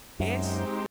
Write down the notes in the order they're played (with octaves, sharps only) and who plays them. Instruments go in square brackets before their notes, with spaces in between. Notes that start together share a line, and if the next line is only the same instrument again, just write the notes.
[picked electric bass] F#2 [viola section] G#3 C4 D#4 G4 C5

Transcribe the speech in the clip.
es